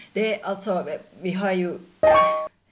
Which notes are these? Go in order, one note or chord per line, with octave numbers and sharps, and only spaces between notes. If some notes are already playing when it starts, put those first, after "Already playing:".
D#5 G5 A5 C#6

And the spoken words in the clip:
Det är alltså, vi har ju...